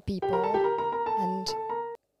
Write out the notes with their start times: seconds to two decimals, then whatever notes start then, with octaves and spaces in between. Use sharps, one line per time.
0.22 G4 G5
0.33 A#4 A#5
0.44 A4 A5
0.54 G4 G5
0.64 A#4 A#5
0.78 A#4 A#5
0.92 A#4 A#5
1.06 A4 A5
1.48 A4 A5
1.69 A#4 A#5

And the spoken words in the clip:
people and